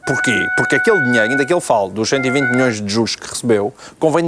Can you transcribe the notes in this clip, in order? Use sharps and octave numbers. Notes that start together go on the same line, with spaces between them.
F#5
F5
F5
F#5
F5